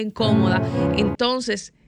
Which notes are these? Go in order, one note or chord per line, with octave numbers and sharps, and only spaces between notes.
F#2 A2 C3 F3 A3 C#4
E2 G#2 C#3 F3 B3 C#4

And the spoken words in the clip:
incómoda, entonces